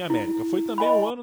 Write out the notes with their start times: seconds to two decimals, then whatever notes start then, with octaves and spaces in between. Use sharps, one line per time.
0.10 E4
0.78 D#5 G#5 B5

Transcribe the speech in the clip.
América. Foi também o ano